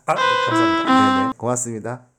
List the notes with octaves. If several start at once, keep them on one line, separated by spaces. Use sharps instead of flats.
B4 C5
E4
C4